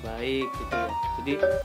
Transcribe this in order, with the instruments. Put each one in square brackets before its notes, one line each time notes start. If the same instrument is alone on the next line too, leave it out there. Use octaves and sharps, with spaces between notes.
[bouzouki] C#4
A3 C4 F5
A#5
G3
[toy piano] C#5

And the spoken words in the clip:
baik gitu ya. Jadi